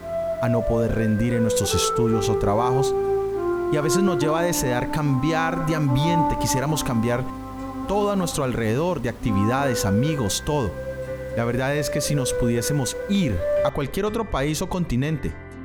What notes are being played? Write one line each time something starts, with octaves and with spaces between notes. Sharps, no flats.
E5
E5
D5
C5
B4
G4
A4
G4
G4
F4
F4
D4
E4
D4
C4
D4
C4
C4
B4
C5
D5
C5
B4
B4
C5
D5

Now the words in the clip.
a no poder rendir en nuestros estudios o trabajos. Y a veces nos lleva a desear cambiar de ambiente, quisiéramos cambiar todo a nuestro alrededor, de actividades, amigos, todo. La verdad es que si nos pudiésemos ir a cualquier otro país o continente,